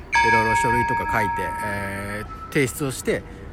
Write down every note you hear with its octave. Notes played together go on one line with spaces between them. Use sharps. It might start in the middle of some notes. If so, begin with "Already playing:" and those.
A#5 G#6 C#7 D7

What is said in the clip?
いろいろ書類とか書いて、えー、提出をして